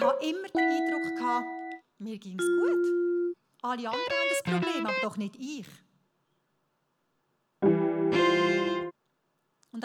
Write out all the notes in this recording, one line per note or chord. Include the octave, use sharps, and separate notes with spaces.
C5 C#5
E4 F#5 B6
F4
B4
C#5
F3
E4
C5
E3 G3
F4 C5